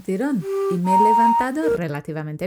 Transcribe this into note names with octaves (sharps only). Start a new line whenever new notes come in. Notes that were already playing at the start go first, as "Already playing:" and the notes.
G4
A#5
A#4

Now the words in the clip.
tirón y me he levantado relativamente